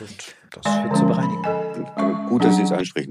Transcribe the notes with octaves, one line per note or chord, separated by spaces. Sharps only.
D#3 G#3 D5 G#5
D3 F3 G#3 C#4
B5
A4 D#5 G#5
G#3 C#4 E5 C#6
F#3 C#4 D4 G#4 F#5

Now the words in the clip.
Und das führt zur Bereinigung. Aber gut, dass Sie es ansprechen.